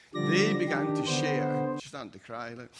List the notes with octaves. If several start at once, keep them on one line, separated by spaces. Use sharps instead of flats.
D3 F3 G3 D5 A#6
D#3 D4 G4
D3 B3 C5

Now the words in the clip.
They began to share, she's starting to cry.